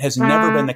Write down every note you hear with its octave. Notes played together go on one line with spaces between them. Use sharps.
A3